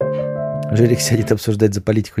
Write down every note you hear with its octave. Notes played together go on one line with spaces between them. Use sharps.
D3 A3 C5
D5
E5
D3 A3
C3 A3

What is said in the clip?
Жирик сядет обсуждать за политику.